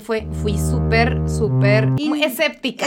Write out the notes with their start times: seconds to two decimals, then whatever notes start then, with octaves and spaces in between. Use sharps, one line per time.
0.20 D#2
1.49 C3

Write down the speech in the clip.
fue, fui súper, súper escéptica.